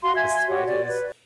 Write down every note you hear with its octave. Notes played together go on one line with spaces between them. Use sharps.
F#4 F5 C6
E5 G#5 G#6
F#4 G4 C#5
D5
B4